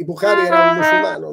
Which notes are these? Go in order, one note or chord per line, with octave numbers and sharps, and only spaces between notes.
F4
E4
D#4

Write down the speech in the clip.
Bukhari era un musulmano